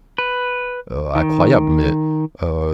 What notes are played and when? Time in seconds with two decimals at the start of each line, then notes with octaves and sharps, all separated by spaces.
0.18 B4
1.15 D#3